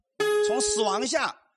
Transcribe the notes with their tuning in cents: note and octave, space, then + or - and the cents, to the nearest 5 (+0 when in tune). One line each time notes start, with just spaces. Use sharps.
G#4 +10